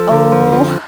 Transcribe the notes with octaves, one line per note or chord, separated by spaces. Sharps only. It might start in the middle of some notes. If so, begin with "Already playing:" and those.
Already playing: F3 A4
D3
F3
F3